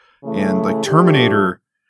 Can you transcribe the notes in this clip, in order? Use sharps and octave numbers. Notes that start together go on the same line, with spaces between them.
C#3 E3 A3
F3 A3 D4 G4